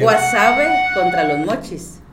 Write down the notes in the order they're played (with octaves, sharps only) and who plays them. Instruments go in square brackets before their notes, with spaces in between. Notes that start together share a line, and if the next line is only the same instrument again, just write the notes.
[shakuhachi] F#5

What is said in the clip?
Guasave contra los Mochis